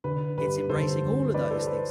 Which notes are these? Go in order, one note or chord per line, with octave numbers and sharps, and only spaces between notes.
D3 B4
G2 B4
D3 A4 C5
D2
E3 B4 D5
A4 C5
B4